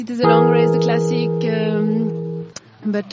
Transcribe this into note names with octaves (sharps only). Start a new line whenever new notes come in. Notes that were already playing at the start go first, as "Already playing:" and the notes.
E3 G#4 A#4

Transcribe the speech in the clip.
It is a long race, the classic. Um, but